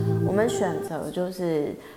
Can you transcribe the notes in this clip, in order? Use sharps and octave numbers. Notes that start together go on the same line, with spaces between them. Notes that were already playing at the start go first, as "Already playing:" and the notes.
Already playing: A2 E3 G4
G4